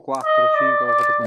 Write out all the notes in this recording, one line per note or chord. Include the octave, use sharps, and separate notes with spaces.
D#5
D5
D5